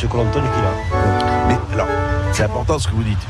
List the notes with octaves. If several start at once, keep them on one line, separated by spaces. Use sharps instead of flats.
A3 E4 A4
G#5
A5
B5
B3 D4 F#4 A4 C#5 C#6
D6
C#6
B4 B5
D4 A4
G#4 G#5
A4 A5
B4 B5
A3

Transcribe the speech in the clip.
Colanton qui l'a. Mais alors, c'est important ce que vous dites.